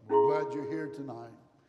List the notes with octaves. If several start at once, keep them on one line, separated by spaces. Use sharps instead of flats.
C#4 E4 G#4 E5 A#5 C6